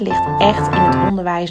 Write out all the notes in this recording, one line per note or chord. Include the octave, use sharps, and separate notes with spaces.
F2 A5
D3
F2
D3
F2 A5
C3